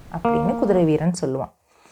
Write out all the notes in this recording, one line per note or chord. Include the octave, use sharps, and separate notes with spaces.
A#3